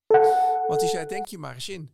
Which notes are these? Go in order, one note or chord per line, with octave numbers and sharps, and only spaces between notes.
A4 F#5